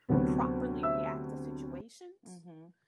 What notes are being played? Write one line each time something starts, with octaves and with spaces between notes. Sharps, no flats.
D2 C3 F#3 B3
E5 E6